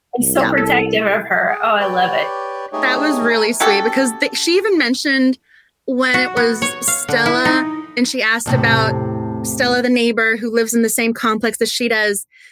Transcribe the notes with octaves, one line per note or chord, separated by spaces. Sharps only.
C2
A4
G#4
G4 B4 C#5 D5 G5
A3 D#4 G4 G#4 C#5
A3 A#4 G#5
C#4 F#4 G4 A4
F#4
B3
C#5
F5
D3
E4
D#4
E2 A2 C3